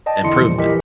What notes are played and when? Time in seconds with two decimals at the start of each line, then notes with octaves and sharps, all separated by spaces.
0.06 D5 D#5 G5 A5
0.23 E2 D3 E4 D#5 C6 C#7
0.40 A#2 E3 F3 G3
0.57 A1 E3 G4 A#4 D#5 B6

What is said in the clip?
improvement.